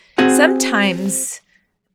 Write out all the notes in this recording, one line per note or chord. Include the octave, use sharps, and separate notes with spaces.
C4 F#4 G#4 F#5